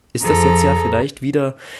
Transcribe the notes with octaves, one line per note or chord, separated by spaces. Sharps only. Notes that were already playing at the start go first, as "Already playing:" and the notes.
F2 F3 G#4 A4 A#5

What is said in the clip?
Ist das jetzt ja vielleicht wieder